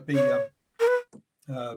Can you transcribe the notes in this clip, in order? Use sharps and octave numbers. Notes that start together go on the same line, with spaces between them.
C#5
A#4
B4